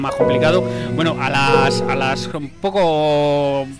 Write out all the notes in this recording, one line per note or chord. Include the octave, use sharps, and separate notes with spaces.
C#5
A#2 F#3 B4 D#5
B2 F#3
A#4
A#2 F#3 G#4 B4